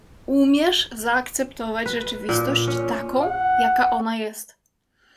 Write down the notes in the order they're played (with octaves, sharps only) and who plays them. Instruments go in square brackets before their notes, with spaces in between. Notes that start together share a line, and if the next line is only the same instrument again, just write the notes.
[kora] B4
A#2
C#4
[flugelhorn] F#5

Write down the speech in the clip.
umiesz zaakceptować rzeczywistość taką, jaka ona jest.